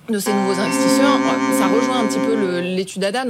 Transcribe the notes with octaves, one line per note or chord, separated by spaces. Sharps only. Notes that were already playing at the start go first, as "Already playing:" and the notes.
C3 G5
A3 C#4 C5